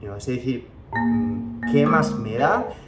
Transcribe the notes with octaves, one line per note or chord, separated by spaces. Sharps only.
A2 A#3
A#3
D3 G#3 A#4 C#6 E6
A4 B4 D5 G#5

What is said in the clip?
A decir, mm, ¿qué más me da